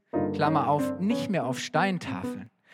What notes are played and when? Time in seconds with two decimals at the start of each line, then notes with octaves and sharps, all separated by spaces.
0.13 G2 D3 G3 A#3 D#4 F4
0.45 C#4 D#4
0.78 C4 D4
1.10 B3 C#4
1.42 B3
1.75 B3
2.07 C4
2.23 B3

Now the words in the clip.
Klammer auf, nicht mehr auf Steintafeln,